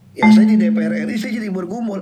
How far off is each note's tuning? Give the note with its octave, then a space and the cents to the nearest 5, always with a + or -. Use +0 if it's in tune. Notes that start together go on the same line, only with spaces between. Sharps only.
A3 -40